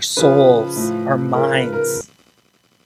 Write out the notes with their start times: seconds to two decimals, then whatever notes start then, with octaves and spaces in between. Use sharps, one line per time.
0.17 C#3 F3 B4
0.76 A2 F3
1.34 C#3 F3 A#4
1.54 B4
1.73 A#4